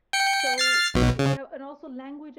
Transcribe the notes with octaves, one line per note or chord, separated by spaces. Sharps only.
G5 C#7
F6 A6 C7
B1 B2
C#3